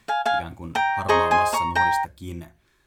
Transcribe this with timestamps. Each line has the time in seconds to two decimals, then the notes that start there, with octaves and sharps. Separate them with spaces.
0.08 F5 G#5
0.26 F5 G#5
0.75 G5 A#5
1.08 G#4 C5 D#5 A#5 C#6
1.31 G#5 C6
1.53 A#5 C#6
1.75 G5 A#5